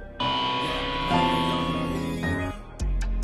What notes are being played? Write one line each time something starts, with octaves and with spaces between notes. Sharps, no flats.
C2 C#4 B4
E2 C3 F3 F5 A5
F#2 A#6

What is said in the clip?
也没有任何疑问。